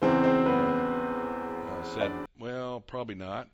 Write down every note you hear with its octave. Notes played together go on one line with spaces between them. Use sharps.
E2 C#3 E3 C4 C5
C4 C5
B3 B4
D4 D5